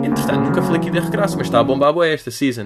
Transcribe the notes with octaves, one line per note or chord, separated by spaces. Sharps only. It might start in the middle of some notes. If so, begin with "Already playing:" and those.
Already playing: C#3 A#3
D2
C#3
F#3
E3
E3
E3
F#2
C#4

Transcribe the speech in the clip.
Entretanto, nunca falei aqui da Recrasso, mas está a bombar boa esta season.